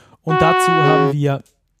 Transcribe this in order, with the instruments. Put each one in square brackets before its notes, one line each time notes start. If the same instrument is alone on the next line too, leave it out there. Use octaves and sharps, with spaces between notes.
[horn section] F#4
C#3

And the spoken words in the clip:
Und dazu haben wir